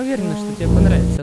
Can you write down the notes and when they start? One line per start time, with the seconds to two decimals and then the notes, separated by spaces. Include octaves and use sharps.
0.18 G#3
0.59 F1 A#1